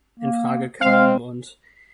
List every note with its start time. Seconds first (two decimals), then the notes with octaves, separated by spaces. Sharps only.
0.20 A#3
0.81 G#3 C4 F5